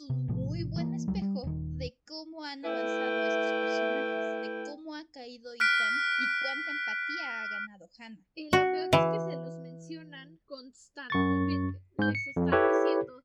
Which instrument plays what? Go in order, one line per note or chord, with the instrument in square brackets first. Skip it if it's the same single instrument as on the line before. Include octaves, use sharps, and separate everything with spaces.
[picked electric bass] C3
A#1 A2 C3 F3
E3 G#3 A#3
C#2 F#3 G3
G3
D#1 D#3
[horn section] A3 E4 B4 G5
[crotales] F6 F#6 B6 D7
[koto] F#4
E3
[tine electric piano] F#2 C#6 A6
G#2 G6
C#7
F2
E4 G4 A4 B4 C#5